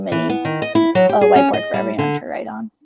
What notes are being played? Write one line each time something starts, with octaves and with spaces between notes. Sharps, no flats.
E3
B3
D#3
D#5
E4
F#3
G4
G#4
C#4
D#5
G3
D3